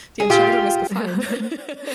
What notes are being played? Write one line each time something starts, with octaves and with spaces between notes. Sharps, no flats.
G#4
A#2 F4 G4